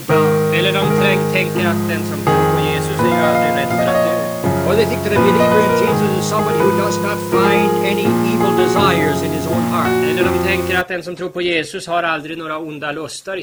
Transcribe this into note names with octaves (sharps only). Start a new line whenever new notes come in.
G#2 D#3 A#4
G#2 D#3 G#4
A#4
G#4
G#2 F3
F2 D#3 G#4
A#2 F3 B4
F5
D#5
F5
A#2 F3 F5
D#5
C#5
D#5
C#5
F#2 C#3 F3
A#2 F3 B4
B4
D#5
B4
A#4
G#2 D#3 G#4
G#4
A#4
G#2 F3 B4
G#2 F3 A#4
G#4
G#4
A#2 F3
G#4
F#4
F#2 C#3 F3 G#4
A#2 F3
F#4
F2 F3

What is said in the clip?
die. Eller de tänker att den som tror på Jesus är ju aldrig rädd för att dö. Or they think that a believer in Jesus is somebody who does not find any evil desires in his own heart. Eller de tänker att den som tror på Jesus har aldrig några onda lustar i